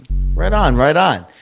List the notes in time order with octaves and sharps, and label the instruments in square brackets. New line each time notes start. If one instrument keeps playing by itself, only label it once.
[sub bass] F#1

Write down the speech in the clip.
right on, right on.